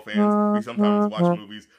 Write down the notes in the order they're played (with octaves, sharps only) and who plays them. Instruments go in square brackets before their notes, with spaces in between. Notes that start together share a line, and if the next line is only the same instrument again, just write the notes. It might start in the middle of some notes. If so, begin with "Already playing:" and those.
[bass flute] G#3
G#3
F3